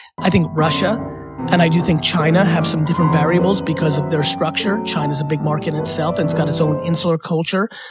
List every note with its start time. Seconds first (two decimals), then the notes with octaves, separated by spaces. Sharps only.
0.18 G1 B5
0.58 F#2 D3 C6
0.99 C2
1.38 C3 E3 B3
1.79 G1
2.19 G2 E3 A3
2.58 F#1 D6
2.86 B5
2.94 C6
2.99 E2 C3 E3 B3 B5
3.12 C5
3.29 C5
3.39 F#2 B4
3.66 C5
3.79 F#3 B3
3.93 E5
4.19 F#2 G5
4.59 F#3 A3
4.99 B1 A5
5.40 A2 G3
5.79 G1 B4
6.02 E5
6.07 D5
6.19 G2 E3
6.33 B4
6.59 F#1 C5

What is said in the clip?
I think Russia and I do think China have some different variables because of their structure. China's a big market in itself and it's got its own insular culture.